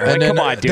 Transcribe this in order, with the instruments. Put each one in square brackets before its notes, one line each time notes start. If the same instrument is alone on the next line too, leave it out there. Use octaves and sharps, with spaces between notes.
[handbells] B4